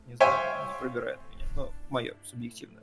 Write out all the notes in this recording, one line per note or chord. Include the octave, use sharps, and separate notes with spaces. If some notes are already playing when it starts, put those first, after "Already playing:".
C5 C#5 E5 F5 G5 G#5